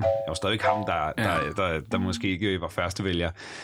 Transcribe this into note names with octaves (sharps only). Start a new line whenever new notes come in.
C#5 E5 G5
C5 E5 F#5 A5 B5
D6
A#3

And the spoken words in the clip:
Jeg er jo stadigvæk ham, der, ja. der, der, der måske ikke var første vælger.